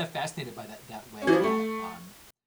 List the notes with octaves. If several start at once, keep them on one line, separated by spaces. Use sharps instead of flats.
C#4
E3
F3
G3
A3